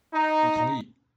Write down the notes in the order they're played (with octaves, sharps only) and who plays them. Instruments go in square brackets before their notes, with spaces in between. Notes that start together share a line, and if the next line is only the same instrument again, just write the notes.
[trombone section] D#4 [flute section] A#5